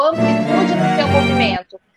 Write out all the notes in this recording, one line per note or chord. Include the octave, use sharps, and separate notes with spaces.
A#2 F#3 A3 D4 E5
D3 F#3 A#3 D#4 F5
D#3 F#3 A#3 F#5
F#2 C#3 E3 G3 A#3 G5